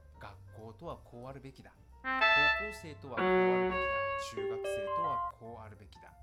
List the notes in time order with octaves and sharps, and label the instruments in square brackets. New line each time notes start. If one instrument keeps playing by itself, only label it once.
[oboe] C4
[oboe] E5 [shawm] A5
[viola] F#3
C#5
[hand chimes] G4
D5
C6
F5